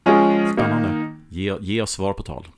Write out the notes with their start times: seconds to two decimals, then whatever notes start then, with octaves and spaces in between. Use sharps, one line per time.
0.06 F3 G#3 C#4 F4 G#4
0.57 D#3 A#3 D#4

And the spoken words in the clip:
Spännande. Ge, ge oss svar på tal.